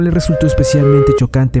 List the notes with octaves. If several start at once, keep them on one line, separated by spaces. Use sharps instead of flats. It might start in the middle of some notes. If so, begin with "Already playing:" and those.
D#5
C5
G#4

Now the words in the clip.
le resultó especialmente chocante